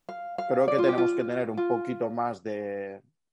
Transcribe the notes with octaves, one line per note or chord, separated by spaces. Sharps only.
F5
F5
D5
F4
G4
F4
F4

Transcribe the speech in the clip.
creo que tenemos que tener un poquito más de,